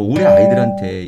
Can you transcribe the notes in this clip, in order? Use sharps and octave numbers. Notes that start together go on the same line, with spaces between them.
G3